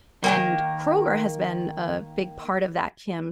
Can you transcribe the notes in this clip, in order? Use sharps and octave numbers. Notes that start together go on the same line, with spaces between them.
D#3 G#3 A#3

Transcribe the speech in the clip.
And Kroger has been a big part of that, Kim.